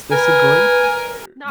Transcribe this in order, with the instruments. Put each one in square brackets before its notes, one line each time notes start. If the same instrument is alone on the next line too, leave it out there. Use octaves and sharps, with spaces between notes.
[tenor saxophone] A#4 [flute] B4 [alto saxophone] G#5